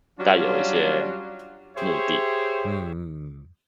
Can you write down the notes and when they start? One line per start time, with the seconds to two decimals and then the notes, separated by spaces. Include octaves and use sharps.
0.19 F#3 G3 C#4 D4 F4
1.77 G4 G#4 C5 C#5 E5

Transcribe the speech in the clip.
带有一些目的，嗯，